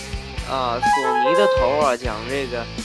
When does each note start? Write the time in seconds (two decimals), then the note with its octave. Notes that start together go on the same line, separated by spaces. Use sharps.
0.83 G#5
0.93 B5
1.04 A4
1.14 G#5
1.25 C5